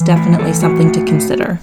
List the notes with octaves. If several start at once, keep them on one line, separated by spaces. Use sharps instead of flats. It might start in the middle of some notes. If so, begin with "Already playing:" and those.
Already playing: E3
A2 E4
E3 A4
A2 F#4
A2
A2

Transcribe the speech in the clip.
definitely something to consider.